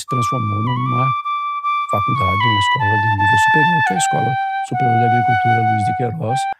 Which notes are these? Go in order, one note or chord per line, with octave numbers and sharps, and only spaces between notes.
D6
B5
C#6
D6
D6
D6
D6
C#6
B5
A5
A5
F#5
G5
F#5
G5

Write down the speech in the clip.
se transformou numa faculdade, numa escola de nível superior, que é a Escola Superior de Agricultura Luiz de Queiroz,